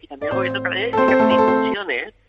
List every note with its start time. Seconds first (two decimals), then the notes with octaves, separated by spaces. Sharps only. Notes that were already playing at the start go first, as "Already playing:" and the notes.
0.22 D5
0.31 A1 A2 C4 C5
0.93 A4
0.97 C4 C5
1.08 C4 C5
1.19 A3 A4
1.30 C5
1.38 A4
1.47 C4 C5